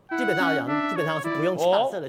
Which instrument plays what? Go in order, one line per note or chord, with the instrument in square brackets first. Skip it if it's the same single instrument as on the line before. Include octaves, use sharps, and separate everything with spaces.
[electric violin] E4 [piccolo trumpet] F#5
[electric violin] C#4
[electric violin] D4 [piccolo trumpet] E5
[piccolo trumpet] C#5
[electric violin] E4 [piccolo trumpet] D5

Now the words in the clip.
基本上来讲，基本上是不用架设的。